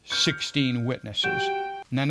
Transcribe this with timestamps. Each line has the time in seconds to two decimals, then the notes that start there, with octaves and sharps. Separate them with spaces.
0.10 F6 G6 C#7
1.23 F#4 G4 F#5 G5 G6 D7 E7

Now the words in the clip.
16 witnesses. None